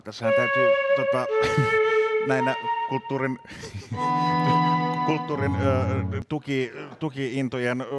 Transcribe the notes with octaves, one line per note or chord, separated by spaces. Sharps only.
C#5
A4
A#5
D3 E3 B3 B5
F#2 A2 C#4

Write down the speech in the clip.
Tässähän täytyy tota, näinä kulttuurin kulttuurin tuki, tukiintojen